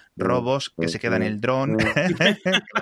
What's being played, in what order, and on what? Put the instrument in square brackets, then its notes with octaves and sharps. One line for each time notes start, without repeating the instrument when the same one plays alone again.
[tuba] F#2
E2
F#2
A2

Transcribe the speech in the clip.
robos, que se queda en el dron,